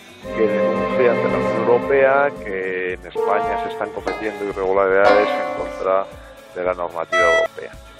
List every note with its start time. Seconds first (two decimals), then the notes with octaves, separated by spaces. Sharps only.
0.23 B2 G3 C4 A4 C5 D#5
3.15 A#3 A4 A#4
4.07 G#4
5.05 C4 D4 C#5 F#5
7.12 E5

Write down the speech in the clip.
que denuncia ante la Unión Europea que en España se están cometiendo irregularidades en contra de la normativa europea.